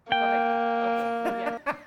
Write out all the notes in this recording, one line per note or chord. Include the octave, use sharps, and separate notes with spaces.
A#3 G5